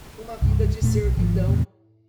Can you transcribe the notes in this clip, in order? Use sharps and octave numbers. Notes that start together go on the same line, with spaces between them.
C2 G2
E1 A#2 A3
B1
G#1 D#3 F3
E2 A2 C3